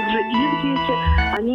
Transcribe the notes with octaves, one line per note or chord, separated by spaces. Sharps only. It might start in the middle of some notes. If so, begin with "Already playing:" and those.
Already playing: A3 A5
E3 B5
E3 B5
A3 F#5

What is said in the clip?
уже их дети, они